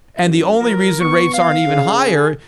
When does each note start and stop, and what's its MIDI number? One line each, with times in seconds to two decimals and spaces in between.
0.22 0.54 42
0.58 0.88 53
0.58 0.96 70
1.01 1.58 59
1.01 1.31 85
1.33 1.90 77
1.65 2.17 49
2.06 2.30 68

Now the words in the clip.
And the only reason rates aren't even higher